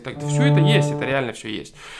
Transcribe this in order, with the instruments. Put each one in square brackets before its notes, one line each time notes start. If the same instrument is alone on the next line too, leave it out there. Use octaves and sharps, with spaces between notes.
[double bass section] D3